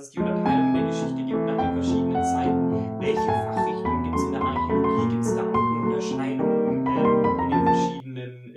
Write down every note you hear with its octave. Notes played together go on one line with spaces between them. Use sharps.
F3 G#3
C3 G#5
E3 A3
C3
E3 A3
F2 G5
C3 F3 A3
F2 F#5
C3 F3 A3
A2
F#3 A3
A5
A2 G#5
F#3 A3 A5
E2 B5
C#3 F#3 A3 C6
E2 C6
B5
C#3 F#3 A3 B5
C6
A#2
F#3 A3
A#2 C6
F#3 A3
C3
D#3 G3 A#3
C3
B5
D#3 G3 A#3
C6
F2 B5
A#5
C#3 F3 A#3 A5
A5